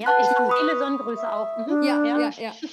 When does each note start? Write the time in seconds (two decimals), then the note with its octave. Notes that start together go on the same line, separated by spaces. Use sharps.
0.06 B4 F#5 A5 F#6
0.49 B5 C#6 D#6
1.17 E5
1.68 D4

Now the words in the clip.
Ja, ich mache viele Sonnengrüße auch. Mhm. Ja, ja, ja, ja,